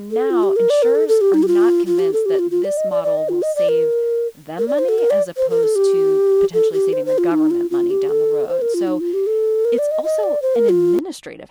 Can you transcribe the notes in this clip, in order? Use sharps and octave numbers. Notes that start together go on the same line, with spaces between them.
A4
F4
G4
A#4
D5
A#4
A4
A4
G4
D#4
G4
F4
F4
G4
A4
G4
F4
F4
D5
D#5
D5
D5
D#5
F4
D#5
D5
A#4
A#4
D5
C5
A4
A#4
D5
C5
A#4
A4
G4
A4
G4
C5
C5
F4
D#4
F4
F4
G4
A4
C5
A#4
F4
D#4
F4
G4
A4
A#4
D5
D#5
D#5
D5
C5
A#4
F4